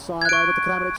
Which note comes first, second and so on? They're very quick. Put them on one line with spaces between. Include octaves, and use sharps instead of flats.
G#6 F#6 D7 C#6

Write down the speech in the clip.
side over to Kramaric.